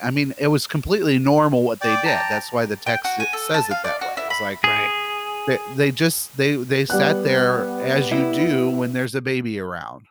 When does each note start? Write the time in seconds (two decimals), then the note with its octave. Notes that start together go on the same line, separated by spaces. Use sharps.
1.81 D5 G5 D6
2.05 G5 A5 A#5
2.86 G5
3.04 F#4
3.20 G#5
3.33 A4
3.54 A5
3.71 F5
3.84 D5
4.01 F#4
4.17 E4
4.30 B5
4.64 G#4
6.90 G3 B3 F#5 F#6
8.11 E4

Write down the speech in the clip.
I mean, it was completely normal what they did. That's why the text says it that way. It's like right they, they just they they sat there as you do when there's a baby around,